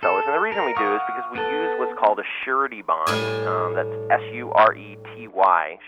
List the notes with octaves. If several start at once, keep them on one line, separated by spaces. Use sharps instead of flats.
A4
A#4
F5 F#5 C#6 D#6 F6
B3 A4
A2 G3 G#5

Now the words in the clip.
sellers. And the reason we do is because we use what's called a surety bond. Um, that's S U R E T Y,